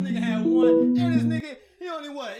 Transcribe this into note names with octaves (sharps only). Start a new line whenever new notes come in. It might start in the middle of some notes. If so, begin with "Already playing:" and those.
Already playing: F#3
A#3
A#3
E4
B4
B3
A#2
A#3